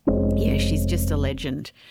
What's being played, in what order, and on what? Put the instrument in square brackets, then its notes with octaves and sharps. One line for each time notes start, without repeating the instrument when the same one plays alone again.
[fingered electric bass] F1 G#3 C4 C#4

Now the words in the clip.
yeah, she's just a legend.